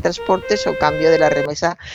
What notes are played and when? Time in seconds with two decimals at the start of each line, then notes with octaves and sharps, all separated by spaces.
0.17 A#4
0.46 C5